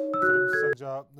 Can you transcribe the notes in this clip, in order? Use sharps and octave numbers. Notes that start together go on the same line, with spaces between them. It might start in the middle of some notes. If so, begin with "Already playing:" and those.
Already playing: D#4 C#5
E6
F#4 F#6
A4 G#6